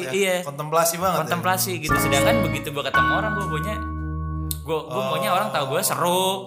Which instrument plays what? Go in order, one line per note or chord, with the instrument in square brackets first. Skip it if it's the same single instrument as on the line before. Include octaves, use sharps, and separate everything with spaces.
[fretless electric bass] A1 C#3 [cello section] D#4 C#5 [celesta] D6 F6 A6
[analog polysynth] D#2 D#3 [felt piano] C#6 F#6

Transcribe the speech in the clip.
banget ya. Iya. Kontemplasi banget. ya. Kontemplasi gitu. Sedangkan begitu gua ketemu orang gua punya gua gua maunya orang tahu gua seru,